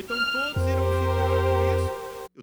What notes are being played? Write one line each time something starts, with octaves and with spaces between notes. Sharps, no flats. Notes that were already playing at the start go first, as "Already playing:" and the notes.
F6
F2 G4 A#4 C5